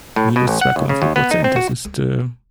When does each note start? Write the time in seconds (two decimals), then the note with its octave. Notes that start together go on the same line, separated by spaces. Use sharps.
0.16 A2
0.36 B2
0.48 A1
0.61 F#5
0.76 D#2
0.89 C#3
1.02 D#2
1.16 B3
1.31 D#4
1.44 C4
1.56 F#4